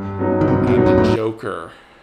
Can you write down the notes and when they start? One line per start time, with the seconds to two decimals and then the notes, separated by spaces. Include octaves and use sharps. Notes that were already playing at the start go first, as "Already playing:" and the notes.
Already playing: G2
0.19 F#3 B3 D#4
0.41 D#3
0.48 G2 C3
0.67 B2
0.77 F#3 B3 D#4
0.86 F#2
0.98 A2